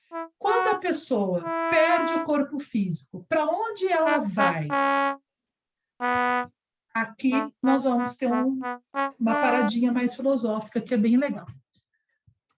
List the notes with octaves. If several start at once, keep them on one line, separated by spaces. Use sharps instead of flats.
E4
F#4
E4
D4
C#4
C#4
B3
A3
B3
B3
A3
B3
C#4
D4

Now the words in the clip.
Quando a pessoa perde o corpo físico, para onde ela vai? Aqui nós vamos ter um, uma paradinha mais filosófica que é bem legal.